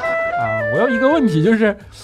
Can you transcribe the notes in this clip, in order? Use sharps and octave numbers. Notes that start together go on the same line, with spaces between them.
E5
F5
E5
D5
C5
A4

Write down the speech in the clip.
啊，我有一个问题，就是